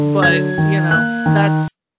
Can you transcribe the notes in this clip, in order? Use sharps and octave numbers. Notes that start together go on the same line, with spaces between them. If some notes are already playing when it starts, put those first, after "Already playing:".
Already playing: D3
F#3 G#6
D#3
A#3 F#6
D#3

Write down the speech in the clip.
but you know, that's